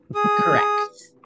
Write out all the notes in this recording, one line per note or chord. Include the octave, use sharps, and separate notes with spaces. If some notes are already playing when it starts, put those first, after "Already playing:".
G#4 D#6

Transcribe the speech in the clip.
Correct.